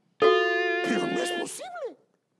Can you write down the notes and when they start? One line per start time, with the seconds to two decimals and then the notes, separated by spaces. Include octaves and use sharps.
0.22 F4 F#4 A4